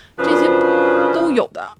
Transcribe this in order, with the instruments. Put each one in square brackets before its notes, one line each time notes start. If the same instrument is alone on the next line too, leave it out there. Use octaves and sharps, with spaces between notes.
[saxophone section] F#2 C#3 F3 D4 B4 C5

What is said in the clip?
这些都有的。